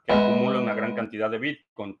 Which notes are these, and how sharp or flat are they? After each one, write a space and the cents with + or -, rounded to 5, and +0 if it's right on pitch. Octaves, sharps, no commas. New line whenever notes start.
G#3 +0 B3 +0 E4 -25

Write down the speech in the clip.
que acumule una gran cantidad de Bitcoin.